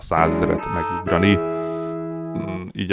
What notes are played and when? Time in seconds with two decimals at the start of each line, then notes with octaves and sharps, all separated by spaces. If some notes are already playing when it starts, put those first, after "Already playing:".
0.17 E3 F#3 G#3 C#4 D4
0.58 D#4 A4
1.07 E3 G#4 E5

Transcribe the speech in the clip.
100 ezeret megugrani. Mm, így